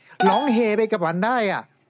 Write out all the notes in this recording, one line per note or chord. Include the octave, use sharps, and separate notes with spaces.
F#5
A5
G#5